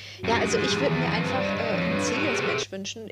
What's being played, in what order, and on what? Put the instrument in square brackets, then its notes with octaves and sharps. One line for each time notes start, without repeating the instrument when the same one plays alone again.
[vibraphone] F#4
[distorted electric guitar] F#2 [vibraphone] G4
[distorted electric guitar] G#2
[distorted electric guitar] G#2 [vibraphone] G4
[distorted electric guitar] G#2 [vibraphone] G#4
[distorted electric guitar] E2
E2
F2
[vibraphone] B4
[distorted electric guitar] G2 [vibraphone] C5
[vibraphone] D5
[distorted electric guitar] G2
[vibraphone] D#5
[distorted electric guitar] G2 [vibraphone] D5
[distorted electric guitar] F2 [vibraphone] C#5
[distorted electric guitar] G2 [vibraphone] B4
[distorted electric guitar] A2
[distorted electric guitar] B2 [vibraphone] G4
[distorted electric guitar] A#2
[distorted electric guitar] B2 [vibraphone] G#4
[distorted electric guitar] C3 [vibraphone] A4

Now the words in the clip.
Ja, also ich würde mir einfach äh, ein Singles-Match wünschen.